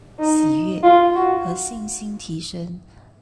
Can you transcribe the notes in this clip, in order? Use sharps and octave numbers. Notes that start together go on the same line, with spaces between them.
D#4
F4
F#4